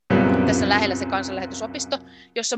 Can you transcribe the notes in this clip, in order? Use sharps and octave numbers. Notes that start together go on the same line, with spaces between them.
C2 F#2 A#2 C#3 G3 B3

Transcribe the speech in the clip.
tässä lähellä se kansanlähetysopisto, jossa